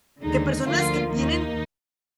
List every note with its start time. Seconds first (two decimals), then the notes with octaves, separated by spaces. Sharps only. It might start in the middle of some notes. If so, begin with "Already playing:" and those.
0.21 D#2 D3 G#3 D#4
0.66 D2 D3 F3 A#3 F4
1.10 D#2 D#3 A#3 D#4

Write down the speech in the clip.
que personas que tienen